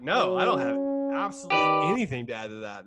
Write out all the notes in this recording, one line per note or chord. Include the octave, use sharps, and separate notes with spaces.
F#3
C#4
D#3 G4 B4 D5